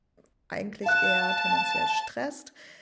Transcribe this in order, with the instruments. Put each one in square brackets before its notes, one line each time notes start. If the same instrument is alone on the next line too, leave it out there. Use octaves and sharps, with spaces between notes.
[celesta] F5 F#6 [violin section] A5